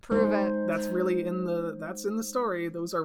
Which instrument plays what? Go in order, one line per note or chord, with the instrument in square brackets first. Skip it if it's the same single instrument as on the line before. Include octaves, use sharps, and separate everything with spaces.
[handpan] G#3 D#4 C5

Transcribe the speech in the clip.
Prove it. That's really in the that's in the story. Those are